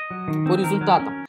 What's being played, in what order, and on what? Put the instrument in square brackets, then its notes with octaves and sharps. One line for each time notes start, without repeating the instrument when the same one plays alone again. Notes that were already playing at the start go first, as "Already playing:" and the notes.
Already playing: [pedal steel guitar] D#5
F#3
D#3
C4
D#3 A#4
F#3
C#4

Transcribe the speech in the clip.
по результатам.